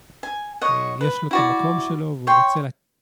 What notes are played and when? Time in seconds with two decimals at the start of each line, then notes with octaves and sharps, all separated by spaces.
0.23 G#5
0.61 C#5 D#5 F#5
1.01 B4
1.31 E4 F#4 D5
2.27 C#5 G5 C6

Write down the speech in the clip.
שיש לו את המקום שלו, והוא רוצה לה...